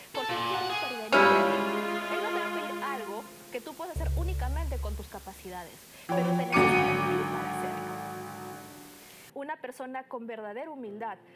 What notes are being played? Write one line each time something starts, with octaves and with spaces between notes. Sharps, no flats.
A4
A#2
F#5
G#4
G3 G#3 C#4 E4 F4 F6
C#2
E3 F3 F#4 C#5 G5
G#1 D3 F#3 D6 C#7 D#7